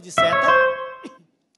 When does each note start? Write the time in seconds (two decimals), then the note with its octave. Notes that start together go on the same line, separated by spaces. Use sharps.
0.18 E5
0.33 C#5
0.48 C5